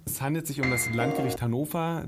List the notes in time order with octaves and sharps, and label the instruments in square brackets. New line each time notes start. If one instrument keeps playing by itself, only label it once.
[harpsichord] C#2 [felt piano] C7
[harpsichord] A#3 C5 [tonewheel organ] C#4 D#4 F#4